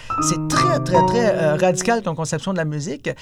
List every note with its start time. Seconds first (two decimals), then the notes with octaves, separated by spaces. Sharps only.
0.10 E6
0.18 D#3 D#6
0.52 D#6
0.56 C3 D6
0.94 F#3 A#5